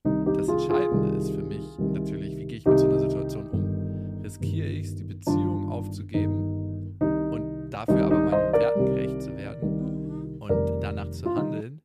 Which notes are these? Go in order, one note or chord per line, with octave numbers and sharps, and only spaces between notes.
C2 C3 D#3 G3 D#4
D#4 G4
F4 G#4
F4 G#4
C2 C3 D#3 G3
C2 C3 D#3 G3
C2 C3 D#3 G3 D#4 G4
G1 G2 D#3
G1 G2 D#3
G1 G2 D#3 D4 F4
G1 G2 D#3 D#4
C2 C3 D#3 G3 D#4
C2 C3 D#3 G3 D#4
D#4 G4
C5 D#5
A#4 D5
C2 C3 D#3 G3
C2 C3 D#3 G3
F1 F2 D#3 G3 A#4 D5
F4
D#3 G3 D#4